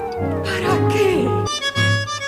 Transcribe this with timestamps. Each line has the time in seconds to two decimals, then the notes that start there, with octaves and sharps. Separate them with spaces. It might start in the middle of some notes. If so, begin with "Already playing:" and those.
Already playing: A#4
0.17 F#2 D#3 G#3 C#4
0.64 G#2 D#3 A#3 C#4 G#4
0.87 G#4
1.11 G#1 G#2 D#3 F#3 A#3 F#4
1.27 G#4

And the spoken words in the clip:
¿para qué?